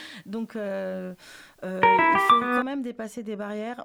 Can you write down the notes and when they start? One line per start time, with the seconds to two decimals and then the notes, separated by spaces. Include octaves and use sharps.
1.83 A#4
1.99 E4
2.15 G4
2.30 D6
2.41 B3